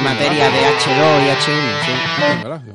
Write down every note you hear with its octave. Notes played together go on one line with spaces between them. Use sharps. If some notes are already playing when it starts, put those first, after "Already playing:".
Already playing: A2
A#2 A4
B2
A#4
C#3
C3 A4
B2
B2 G4
B2
C3
D3
E3
E3
E3
F3 D4